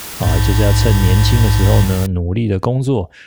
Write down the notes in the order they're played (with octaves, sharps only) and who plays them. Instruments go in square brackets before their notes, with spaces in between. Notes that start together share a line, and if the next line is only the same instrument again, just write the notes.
[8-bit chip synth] A#1 G#2